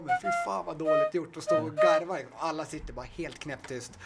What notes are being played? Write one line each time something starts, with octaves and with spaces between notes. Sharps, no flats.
F#5
F5
D#5
D#5
D#5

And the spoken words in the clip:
med? Fy fan vad dåligt gjort och stå och garva. Alla sitter bara helt knäpptyst.